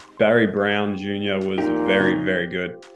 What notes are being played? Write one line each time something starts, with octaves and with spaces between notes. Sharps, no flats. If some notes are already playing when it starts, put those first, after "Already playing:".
A#2 D#4 G4
C#3 D#4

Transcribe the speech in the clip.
Barry Brown Jr. was very, very good.